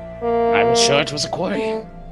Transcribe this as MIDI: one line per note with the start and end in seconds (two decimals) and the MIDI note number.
0.23 1.03 58
1.54 1.77 57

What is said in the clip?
I was sure it was a quori.